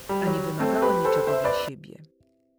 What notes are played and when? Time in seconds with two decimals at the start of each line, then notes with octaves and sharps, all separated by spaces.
0.09 G3
0.27 F#3
0.60 A3 C4
0.82 G4 B4
1.05 A4 C5
1.27 C5 E5
1.44 B4 D5